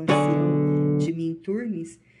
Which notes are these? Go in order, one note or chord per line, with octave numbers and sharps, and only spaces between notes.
B1 D3 F#4 G#4 D5 G#5